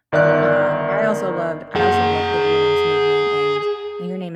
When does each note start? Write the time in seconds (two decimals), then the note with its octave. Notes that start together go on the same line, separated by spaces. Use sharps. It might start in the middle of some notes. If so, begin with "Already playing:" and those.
0.12 G1 D#3 D5 E5 F#6
1.76 G#4 F#5